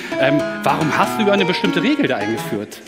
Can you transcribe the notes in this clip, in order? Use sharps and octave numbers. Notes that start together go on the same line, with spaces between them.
E4
G#3
F#2
A2
B2
A#4
C#4
G#4
E3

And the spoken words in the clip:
ähm, warum hast du eine bestimmte Regel da eingeführt?